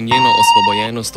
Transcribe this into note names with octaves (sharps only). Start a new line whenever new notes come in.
A#5